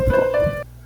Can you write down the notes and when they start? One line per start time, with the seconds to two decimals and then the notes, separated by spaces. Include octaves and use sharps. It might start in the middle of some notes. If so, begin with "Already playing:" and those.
Already playing: C5
0.10 B4
0.13 C5
0.34 D5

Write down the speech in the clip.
哦，